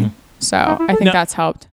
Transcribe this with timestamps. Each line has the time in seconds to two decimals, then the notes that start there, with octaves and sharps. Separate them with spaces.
0.67 D#4
0.80 E4
0.93 A4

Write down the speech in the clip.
Mhm. So I think Now- that's helped.